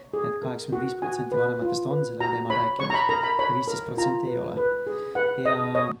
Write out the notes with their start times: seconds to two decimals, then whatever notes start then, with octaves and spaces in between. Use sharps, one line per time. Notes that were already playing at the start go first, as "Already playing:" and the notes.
Already playing: C#5
0.14 G#4
0.43 A#4
0.72 F#4
1.02 F#4 G#5
1.32 B4
1.62 F4
1.91 B4
2.20 F#4 A#5
2.50 C#5 B5
2.79 C#5 C#6
2.90 A#5
2.94 B5
3.09 A#4 A#5
3.23 B5
3.39 C#5 B5
3.68 A#4
3.97 F4 A#5
4.27 B4
4.57 B4
4.87 G#4
5.15 B4 F#5
5.45 G#4 D#5
5.75 C#5 D#5